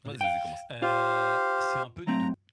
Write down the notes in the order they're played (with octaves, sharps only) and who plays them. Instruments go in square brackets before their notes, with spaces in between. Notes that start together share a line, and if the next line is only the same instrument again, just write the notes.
[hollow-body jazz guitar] F5 G5
[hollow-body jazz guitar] F4 [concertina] G4 C5 F5
[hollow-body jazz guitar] F#3 A3 C4 [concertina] A#5